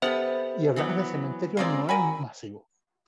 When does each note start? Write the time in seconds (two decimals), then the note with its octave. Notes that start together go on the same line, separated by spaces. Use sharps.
0.02 B3 G4 A4 C5 E5 F#5
0.76 E3 F#3 B3
1.57 G#2 G#3 C4 F4 A#4 D5
1.89 F#4 A#4 G#5 B5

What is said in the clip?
y hablar de cementerios no es masivo.